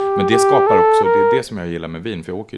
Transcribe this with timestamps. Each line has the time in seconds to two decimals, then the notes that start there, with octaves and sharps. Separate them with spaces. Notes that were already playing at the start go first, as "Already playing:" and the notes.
Already playing: G4
0.31 G4
0.67 A4
1.04 A#4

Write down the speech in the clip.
Men det skapar också, det är det som jag gillar med Wien, för jag åker